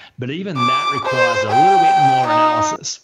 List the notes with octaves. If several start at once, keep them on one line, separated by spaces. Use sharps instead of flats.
D6
C5
G5
D#4